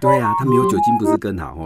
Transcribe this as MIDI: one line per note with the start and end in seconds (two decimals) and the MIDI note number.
0.03 0.15 73
0.03 0.15 74
0.03 0.15 80
0.03 0.15 83
0.20 0.37 82
0.20 0.37 85
0.44 0.66 67
0.44 0.66 84
0.75 0.96 80
1.01 1.12 63
1.01 1.12 64
1.01 1.12 67